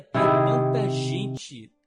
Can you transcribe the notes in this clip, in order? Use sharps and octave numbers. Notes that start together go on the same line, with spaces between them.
C3 D#3 E4 G#4